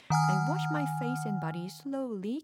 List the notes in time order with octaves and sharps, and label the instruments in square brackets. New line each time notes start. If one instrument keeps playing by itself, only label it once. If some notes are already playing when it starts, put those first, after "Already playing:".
[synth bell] D#3 F#5 G#5 F6